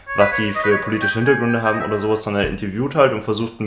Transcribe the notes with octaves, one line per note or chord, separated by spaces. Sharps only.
C#5
B4
C#5
D#5
B4
C#5
G5
G#5
G5
G5
D#5
E5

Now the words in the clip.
was sie für politische Hintergründe haben oder sowas, sondern er interviewt halt und versucht ein